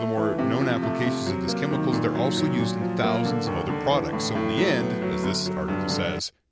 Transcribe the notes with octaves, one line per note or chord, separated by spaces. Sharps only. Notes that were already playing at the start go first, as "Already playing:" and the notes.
Already playing: A3
E3
C3
F3
A3
C3
F#3
A#3
D#3
A#2
F#3
F#3
A#2
F3
A#3
D3
D#2
D3
E3
A2
A2
F#3
B3
F#3
G1
F#3
G2
D3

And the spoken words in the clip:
the more known applications of these chemicals, they're also used in thousands of other products. So in the end, as this article says,